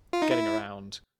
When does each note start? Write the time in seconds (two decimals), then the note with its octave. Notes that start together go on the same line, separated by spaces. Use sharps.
0.13 F4
0.22 D#4
0.31 E4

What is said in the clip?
getting around